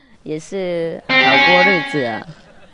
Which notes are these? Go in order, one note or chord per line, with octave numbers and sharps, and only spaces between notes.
C4
G4
C#4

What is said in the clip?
也是好过日子啊。